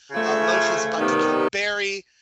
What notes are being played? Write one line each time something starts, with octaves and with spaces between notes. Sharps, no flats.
C#3 F3 A3
C3 D#3 G3 B3 D#4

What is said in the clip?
Uh, Loach is about to kill Barry